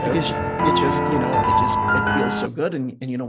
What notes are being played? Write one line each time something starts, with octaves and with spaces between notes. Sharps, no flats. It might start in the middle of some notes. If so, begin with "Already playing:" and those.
Already playing: D3 A5
F1
F1
F2 B5
D3
F1
G#1 A5
B5
A5
G#1
B5
G#2
F6
G#2 F#6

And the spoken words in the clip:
Because it just you know it just it feels so good and, and you don't